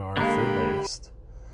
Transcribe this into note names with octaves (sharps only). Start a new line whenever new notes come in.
D3 G#3 A#3 G4 B5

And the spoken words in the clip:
are fear based